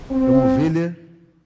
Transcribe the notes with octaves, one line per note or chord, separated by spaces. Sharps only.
C4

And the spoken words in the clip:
é uma ovelha